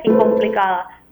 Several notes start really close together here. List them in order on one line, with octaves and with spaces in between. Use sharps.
A3 B4 C5